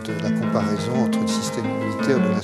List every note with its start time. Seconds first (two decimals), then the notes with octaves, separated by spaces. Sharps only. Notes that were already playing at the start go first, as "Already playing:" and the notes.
Already playing: A2
0.08 E3
0.25 A3
0.42 G#2
0.60 G#2
0.77 D#3
0.94 A3
1.12 C4
1.29 G#2
1.46 D#3
1.64 C4
1.81 E4
1.99 A2
2.16 F#3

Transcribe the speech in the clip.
de la comparaison entre le système immunitaire de la